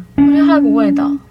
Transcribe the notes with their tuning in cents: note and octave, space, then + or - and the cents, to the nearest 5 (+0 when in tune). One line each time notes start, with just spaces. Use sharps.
C#4 +45